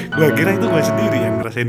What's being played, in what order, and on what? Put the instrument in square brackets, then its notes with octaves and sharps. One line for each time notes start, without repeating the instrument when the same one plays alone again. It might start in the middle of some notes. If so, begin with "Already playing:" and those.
[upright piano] A2 F#6
C#4
F#3
A3
A2
A3
F#2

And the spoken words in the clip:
gua kira itu gua sendiri yang ngerasain